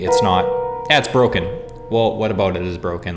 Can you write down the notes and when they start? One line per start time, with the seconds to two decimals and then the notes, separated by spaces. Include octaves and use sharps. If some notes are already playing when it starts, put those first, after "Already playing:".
0.06 A#4 B4 F5 F#5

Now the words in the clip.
It's not, yeah, it's broken well, what about it is broken?